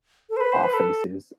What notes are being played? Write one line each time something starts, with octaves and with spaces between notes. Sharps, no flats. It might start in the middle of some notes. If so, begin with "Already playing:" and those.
A4
C5
B4
C5
B4
A4